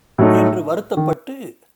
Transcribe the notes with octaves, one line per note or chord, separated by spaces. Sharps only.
A2 F#3 A3 D#4
D#3